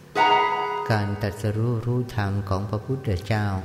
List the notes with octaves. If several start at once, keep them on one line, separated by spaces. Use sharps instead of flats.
G#4 B4 F#5 G#5 A#5